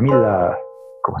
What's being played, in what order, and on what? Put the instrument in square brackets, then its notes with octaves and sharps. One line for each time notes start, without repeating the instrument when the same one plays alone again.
[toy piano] A#4 C5 G#5 C6